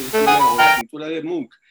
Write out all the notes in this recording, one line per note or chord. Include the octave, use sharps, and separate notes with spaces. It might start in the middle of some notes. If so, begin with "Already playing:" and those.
A3
F#5 G#5 D#6
B5
G5 A#5 F6